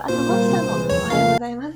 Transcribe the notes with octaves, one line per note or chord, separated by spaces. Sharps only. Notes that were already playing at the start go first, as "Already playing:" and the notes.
A#2 C5
G3 A#3 F4 A#4
C3
E3 G#3
F2 C#5
C#3 F3 A#3 F5